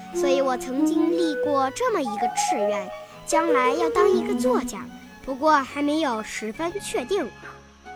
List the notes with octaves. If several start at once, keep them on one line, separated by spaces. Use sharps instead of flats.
F4
D#4
D#4
B4
G#5
G#5
F#5
G#5
F#5
D#5
D5
B4
A#4
A#4
G#4
A#3
B3
B3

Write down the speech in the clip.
所以我曾经立过这么一个志愿，将来要当一个作家，不过还没有十分确定。